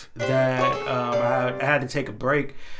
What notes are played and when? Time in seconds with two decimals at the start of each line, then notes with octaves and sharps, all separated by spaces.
0.20 D4 G4 C5
0.57 F#4 G4 C#5
0.73 G#4 A4
1.12 C3 D5 F5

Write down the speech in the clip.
that um, I, had, I had to take a break.